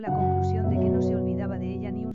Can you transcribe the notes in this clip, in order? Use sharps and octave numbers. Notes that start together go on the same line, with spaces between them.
F#2 C#3 F#3 F#5
E2 B2 F#3 E5
C#5
B4
C#5